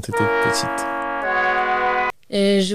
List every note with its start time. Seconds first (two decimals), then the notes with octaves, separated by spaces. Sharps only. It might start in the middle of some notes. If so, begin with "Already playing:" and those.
0.13 A#3 C#4 E4 A#4
1.22 G#3 B3 F#4 C#5
1.77 B4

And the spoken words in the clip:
tu étais petite Je